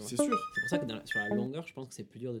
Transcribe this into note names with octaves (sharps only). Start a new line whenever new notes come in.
D4
D#6
A6
D4
A6
G#3